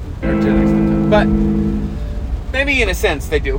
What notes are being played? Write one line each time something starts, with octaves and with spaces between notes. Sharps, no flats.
D#3 G#3 A3 C4 E4 C5